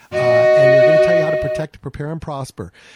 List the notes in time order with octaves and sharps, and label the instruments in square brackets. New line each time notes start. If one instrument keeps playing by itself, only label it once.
[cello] F#4 D#5